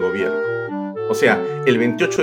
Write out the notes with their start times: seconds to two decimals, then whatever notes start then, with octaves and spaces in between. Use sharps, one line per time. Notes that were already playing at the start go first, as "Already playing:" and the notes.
Already playing: G4 A#4
0.17 A3 D4
0.43 A#2
0.69 G3 D4
0.95 A2 F#4 A4
1.21 F#3 C4
1.47 D3
1.74 A3 D#4
2.00 A#2 G4